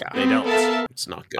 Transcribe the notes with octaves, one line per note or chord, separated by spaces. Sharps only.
B3 C4
B3 A4 A#4 E5 F5 A5